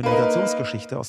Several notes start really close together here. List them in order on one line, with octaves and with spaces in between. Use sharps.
A#3 B4 A#4 D#4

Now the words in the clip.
einer Migrationsgeschichte aus